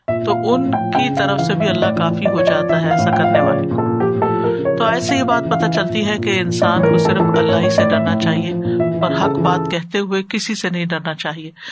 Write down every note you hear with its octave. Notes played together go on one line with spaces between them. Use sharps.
A#2 E5
A#2
F5
A#2
F3 F5
A2
G5
F3
C#3 G5
C#3
F5
C#3
E3 F5
E3
E5
A2
A2 D5
E3
E3
F3 D5
F3 C#5
D5
F3
E3 E5
E3
F5
A2
F3 G5
F5
F3
D5
C#3 C#5
F3
A#2
A4
A#2
F3 G4
A2
A4
F3
F3 A#4
C#3
C#5
F3
F3 E5
A#2
F5
A#2
C#3 E5
E3
F5
E3
F3 E5
A#2
A#2
A#2
A#2
A#2
A2 D5
E3 C#5
A#4
E3
A2 A4
E3 A4
E3 A#4
A2 C#5
A2 C#5
A2 D5
A2 E5
A2
E3
F3
F3
A#2
E3 E5
E3
E5
C#3
C#3 A4
E3
A4
C#3